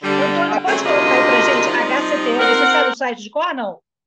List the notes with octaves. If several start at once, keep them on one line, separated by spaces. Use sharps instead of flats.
D3 G3
C#3 F#3 G3 A3 C4 G#4
D2 C3 D#3 D4 F4 D#5
C3 F3 G3 D#4
C4 A#4 F#5